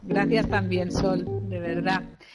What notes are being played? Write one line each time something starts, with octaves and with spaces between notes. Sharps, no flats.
E3 A#3 C#4 G#4
G#2 G4
G4
E3 A#3 C#4
G4
G#2 G4
E3 A#3 C#4 F4